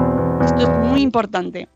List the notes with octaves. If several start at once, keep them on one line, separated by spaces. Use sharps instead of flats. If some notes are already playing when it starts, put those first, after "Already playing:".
Already playing: E2 B2 C4
E2
E2
E2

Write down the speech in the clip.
esto es muy importante.